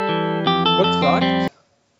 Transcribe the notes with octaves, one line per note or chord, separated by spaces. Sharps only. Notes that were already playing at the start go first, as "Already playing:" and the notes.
Already playing: G3 A4
E3
F2 G4
A4
F2 A4
C4
G3 C4